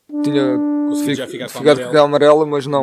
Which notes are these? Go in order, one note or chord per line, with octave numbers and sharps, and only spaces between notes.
D4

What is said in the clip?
tinha Fico, já ficar com a amarela, mas não.